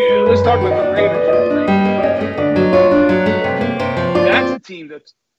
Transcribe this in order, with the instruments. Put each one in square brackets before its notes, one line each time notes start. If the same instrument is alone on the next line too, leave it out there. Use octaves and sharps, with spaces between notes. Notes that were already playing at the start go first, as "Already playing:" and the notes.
Already playing: [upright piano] B4
[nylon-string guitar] G#3
F#2
D#3
F#4
[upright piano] D#5
[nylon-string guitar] D4 [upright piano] D5
[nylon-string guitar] E3 [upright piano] D#5
[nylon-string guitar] A3 [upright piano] D5
[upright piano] D#5
[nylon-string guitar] F4 [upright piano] D5
[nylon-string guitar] D4
G3
A#3
[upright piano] D5
[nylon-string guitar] C#4 [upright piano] D#5
[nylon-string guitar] A3
[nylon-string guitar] D3 [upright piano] D5
[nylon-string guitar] F#3
[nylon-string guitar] F4 [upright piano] C#5
[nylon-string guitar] D4
F#3
A3
C3
A#3
C3
F3
[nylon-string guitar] F4 [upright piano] D5
[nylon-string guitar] C4